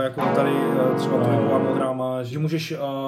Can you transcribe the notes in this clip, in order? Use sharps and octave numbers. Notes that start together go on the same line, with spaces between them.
C#3 E3 F#3 G#3 A#3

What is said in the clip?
jako tady eh, třeba A- trojková modrá má, že můžeš uh,